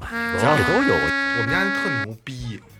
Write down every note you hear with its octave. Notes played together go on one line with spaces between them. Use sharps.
A#3
B3
C#4
C#4